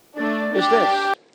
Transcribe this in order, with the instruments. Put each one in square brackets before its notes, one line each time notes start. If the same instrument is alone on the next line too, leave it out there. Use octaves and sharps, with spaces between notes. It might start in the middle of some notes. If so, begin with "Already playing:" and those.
[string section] A3 D4 [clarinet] D5
[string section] D4 G4
[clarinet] G5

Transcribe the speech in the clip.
is this